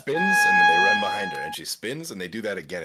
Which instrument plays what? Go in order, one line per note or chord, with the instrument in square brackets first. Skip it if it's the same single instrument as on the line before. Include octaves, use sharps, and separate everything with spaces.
[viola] G#5